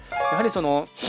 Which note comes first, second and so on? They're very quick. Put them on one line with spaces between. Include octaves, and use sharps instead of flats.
F5 G#5 C#5 D6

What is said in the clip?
やはりその、